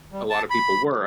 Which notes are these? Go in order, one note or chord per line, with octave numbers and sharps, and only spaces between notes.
G3
A5
B5